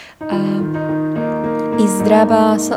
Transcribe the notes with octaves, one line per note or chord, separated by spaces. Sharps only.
D#4
D#3 F4
D#3
D#4
D#3
A#3 D#4
A#3
A#3
G#2 D#4
G#2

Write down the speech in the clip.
A i zdravá,